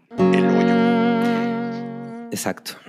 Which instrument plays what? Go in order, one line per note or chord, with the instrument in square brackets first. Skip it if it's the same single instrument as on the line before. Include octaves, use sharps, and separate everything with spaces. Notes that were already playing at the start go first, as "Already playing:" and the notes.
[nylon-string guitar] C#3 F#3 [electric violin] A#3